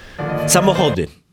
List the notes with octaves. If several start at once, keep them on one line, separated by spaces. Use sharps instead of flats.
D#2 D3 F3 D5
D#5
D5
D#5
D5
C5